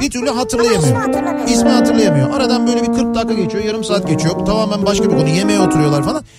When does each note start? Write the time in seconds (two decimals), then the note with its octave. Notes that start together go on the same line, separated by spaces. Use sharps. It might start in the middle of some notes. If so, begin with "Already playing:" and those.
0.22 A4
0.53 A#4
0.83 C4
1.05 C4
1.14 D4
1.45 A#3
1.65 D4
1.75 C4
1.91 D4
2.06 D4
2.37 A#3
2.68 A#3
3.28 A3
3.90 F#3
4.05 D#3
4.21 D#3
4.36 F#3
4.82 G3
4.98 A3
5.12 C4
5.43 D#4
5.59 F#4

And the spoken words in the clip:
Bir türlü hatırlayamıyor. Ama ismi hatırlamıyor İsmi hatırlayamıyor. Aradan böyle bir 40 dakika geçiyor yarım saat geçiyor. Tamamen başka bir konu yemeğe oturuyorlar falan.